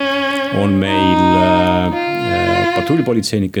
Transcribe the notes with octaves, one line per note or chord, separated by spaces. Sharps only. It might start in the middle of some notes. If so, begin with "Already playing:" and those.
Already playing: C#4
D#4
F4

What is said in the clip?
on meil äh, patrullpolitseinike